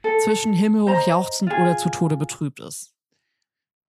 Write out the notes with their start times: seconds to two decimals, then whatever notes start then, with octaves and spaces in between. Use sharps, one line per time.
0.04 A4
0.87 C5 D#5 A#5
1.47 F4 G#4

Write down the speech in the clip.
zwischen himmelhoch jauchzend oder zu Tode betrübt ist?